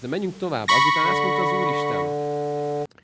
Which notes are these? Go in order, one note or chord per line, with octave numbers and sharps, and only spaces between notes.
B5 C#6 A#6
D3